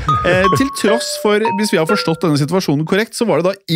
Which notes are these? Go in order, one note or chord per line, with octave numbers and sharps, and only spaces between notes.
D#6
C#6
D5
A#5
B4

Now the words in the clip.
Eh, til tross for, hvis vi har forstått denne situasjonen korrekt, så var det da